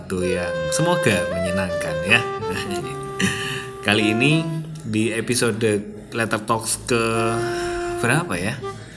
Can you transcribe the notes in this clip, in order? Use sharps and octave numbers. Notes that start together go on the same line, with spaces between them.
C5
B4
C5
E5
D5
D5
C5
G4
A4
G4
F4
G4
G4
F4
E4
F4
G4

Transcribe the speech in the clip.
yang semoga menyenangkan ya. Kali ini di episode Letter Talks ke berapa ya?